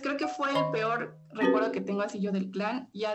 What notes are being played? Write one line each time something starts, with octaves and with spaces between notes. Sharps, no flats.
F#5
D#3 D#5 B5 C#6
C4 C#4 F#4 G4 A#4 B4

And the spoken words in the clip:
creo que fue el peor recuerdo que tengo así yo del clan. Ya